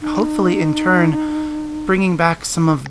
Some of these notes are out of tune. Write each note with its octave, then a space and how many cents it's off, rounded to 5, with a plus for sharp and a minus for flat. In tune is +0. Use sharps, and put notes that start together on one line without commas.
D#4 -35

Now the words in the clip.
hopefully in turn bringing back some of